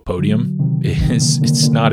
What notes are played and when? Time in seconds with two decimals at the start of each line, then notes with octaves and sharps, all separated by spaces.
0.18 D3 F#3
0.59 C3 D#3
1.01 C3 D#3
1.21 A#2 D3
1.41 A#2 D3
1.63 A#2 D3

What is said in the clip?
podium it's it's not